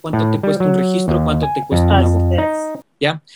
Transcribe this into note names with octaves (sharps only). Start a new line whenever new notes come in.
A2
G3
F#3
D#2
G#5
F2
D#4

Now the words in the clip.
¿Cuánto te cuesta un registro? ¿Cuánto te cuesta un abogado? ¿Ya?